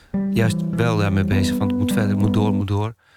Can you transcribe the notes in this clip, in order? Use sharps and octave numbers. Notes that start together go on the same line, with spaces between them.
G3
E3
E3
G3
B3
B3
G3
B3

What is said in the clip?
juist wel daarmee bezig. Van het moet verder, het moet door, het moet door.